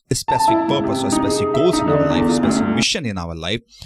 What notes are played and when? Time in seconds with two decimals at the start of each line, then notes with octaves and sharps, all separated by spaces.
0.28 A5
0.48 E4
0.68 G#2
0.84 C3
1.12 D#4
1.27 G#4
1.54 E5
1.73 D#4
1.88 D3
2.10 E2
2.28 F4
2.43 D2